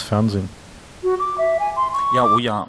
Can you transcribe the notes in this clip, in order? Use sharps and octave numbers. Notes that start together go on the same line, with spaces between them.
F#4
D6
E5
G#5
C6
C#6
D6